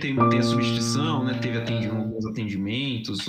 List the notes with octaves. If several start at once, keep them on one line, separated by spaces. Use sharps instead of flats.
A#2 D6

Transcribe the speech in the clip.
tem, tem a substituição, né? Teve atendi- alguns atendimentos,